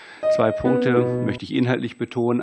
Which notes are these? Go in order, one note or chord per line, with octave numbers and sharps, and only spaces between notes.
D#5
B3
B2